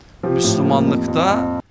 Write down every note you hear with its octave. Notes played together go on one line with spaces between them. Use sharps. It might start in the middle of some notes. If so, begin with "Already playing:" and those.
F3 G4
A2
A#3
F2
F2
F2